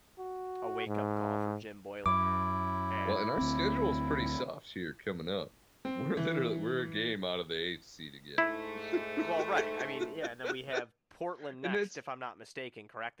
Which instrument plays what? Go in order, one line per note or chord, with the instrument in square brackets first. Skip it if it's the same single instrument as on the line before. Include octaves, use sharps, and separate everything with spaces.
[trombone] F#4
G#2
[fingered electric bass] F#2 [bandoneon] E4 [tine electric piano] D6
[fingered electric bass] D2 C4
[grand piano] C4
E3
[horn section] G#2 A3 [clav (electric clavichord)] E4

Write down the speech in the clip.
a wake up call for Jim Boylen. And Well, and our schedule is pretty soft here coming up. We're literally we're a game out of the eighth seed again. well, right. I mean, yeah. And then we have Portland next, if I'm not mistaken, correct?